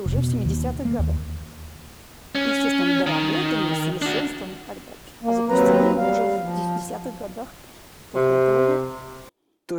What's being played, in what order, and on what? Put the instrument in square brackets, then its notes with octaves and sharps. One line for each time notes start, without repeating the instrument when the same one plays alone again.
[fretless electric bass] F1
B2
D#2
A#3
D#2
[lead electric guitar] C#4
D#3
D4 F#4
[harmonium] A#3
D#2 F#3 C4 B4 A#5
G3 F5
F3
[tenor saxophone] C3